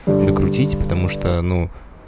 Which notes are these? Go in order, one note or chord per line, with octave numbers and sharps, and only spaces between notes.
G2 D3 G3 D4